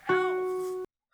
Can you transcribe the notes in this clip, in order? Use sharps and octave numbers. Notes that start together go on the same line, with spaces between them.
F#4